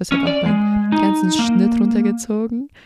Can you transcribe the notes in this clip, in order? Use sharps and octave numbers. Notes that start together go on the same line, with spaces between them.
C#4
D5
G#3
D#4
A#3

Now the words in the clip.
Das hat auch meinen ganzen Schnitt runtergezogen.